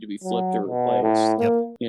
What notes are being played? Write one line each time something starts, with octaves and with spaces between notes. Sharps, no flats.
F#3
B2
A2
A#3